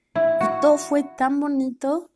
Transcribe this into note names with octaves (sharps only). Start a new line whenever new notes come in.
E4
F#4